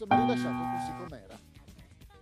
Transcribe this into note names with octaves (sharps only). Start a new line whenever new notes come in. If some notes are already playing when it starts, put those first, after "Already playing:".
B2 G5